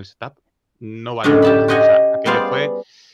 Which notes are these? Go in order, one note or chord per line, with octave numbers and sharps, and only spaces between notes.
F#2 A2 D3 C#4 D4 D#5
G4 A5 B5
F#4 G4 D#5 F#5 G#5
G3 B3 G#4 C5 D5 F5